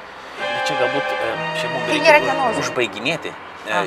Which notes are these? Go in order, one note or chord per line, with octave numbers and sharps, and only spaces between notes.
C5 D5 G5 G#5
E3 D#5 A#5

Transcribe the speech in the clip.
Bet čia galbūt e, čia mums Tai reikia už, užbaiginėti e, A.